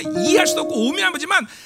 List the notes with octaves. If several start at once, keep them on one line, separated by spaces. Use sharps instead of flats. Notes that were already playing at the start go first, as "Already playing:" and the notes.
D#4
F4
D#4
C#5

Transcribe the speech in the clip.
이해할 수도 없고 오묘하지만